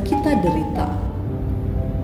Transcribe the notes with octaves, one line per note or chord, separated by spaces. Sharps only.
D4 G#5
F#3 G#5
A5
B3 D4
G#5
F#3 F#5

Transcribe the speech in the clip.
kita derita.